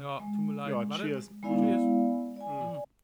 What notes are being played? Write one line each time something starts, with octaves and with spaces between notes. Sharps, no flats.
G#3
G#3 B3 E4 D5 F5
D5 G#5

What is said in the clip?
Ja, tut mir leid. Ja, cheers. Mm. Cheers. Mm.